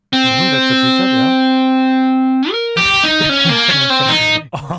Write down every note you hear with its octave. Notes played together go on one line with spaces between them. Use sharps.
C4
A#4
G4
D#4
C#4
A#3
C#4
C4
D#4